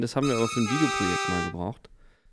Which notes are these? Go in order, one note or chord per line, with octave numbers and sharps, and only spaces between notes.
D#6 E6 C#7
G4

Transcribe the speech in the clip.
Das haben wir aber für ein Videoprojekt mal gebraucht.